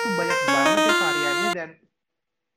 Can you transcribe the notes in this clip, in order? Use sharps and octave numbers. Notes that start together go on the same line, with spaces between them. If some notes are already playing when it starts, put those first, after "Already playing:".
Already playing: A#4
C5
C#4 C#5
D#4 D#5
D#4 D#5
F4 F5